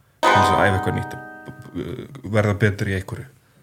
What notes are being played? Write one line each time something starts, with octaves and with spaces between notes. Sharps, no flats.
G3 G#3 B3 D#4